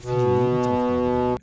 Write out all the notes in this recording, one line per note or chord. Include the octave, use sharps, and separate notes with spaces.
B2